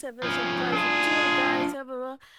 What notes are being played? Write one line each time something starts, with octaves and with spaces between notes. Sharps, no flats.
F3 C#4
D4 F4 G#4